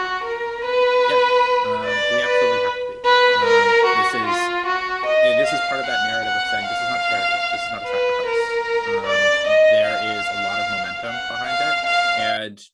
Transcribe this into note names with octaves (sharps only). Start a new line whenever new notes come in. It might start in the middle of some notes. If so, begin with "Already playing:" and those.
Already playing: F#4
A#4
B4
D5
B4
B4
A#4
F#4
F4
F#4
D#5
F5
F#5
F#5
F5
B4
A#4
D5
D#5
F5
F#5
F5
F5